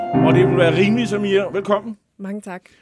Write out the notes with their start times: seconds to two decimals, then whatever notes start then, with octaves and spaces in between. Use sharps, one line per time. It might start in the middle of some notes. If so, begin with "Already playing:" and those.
Already playing: F5
0.13 C2 C3 D#3